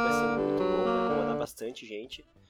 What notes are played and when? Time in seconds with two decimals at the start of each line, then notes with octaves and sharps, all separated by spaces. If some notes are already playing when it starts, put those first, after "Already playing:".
Already playing: A#3
0.09 D3
0.34 G2
0.60 F#3
0.84 A#3
1.10 D3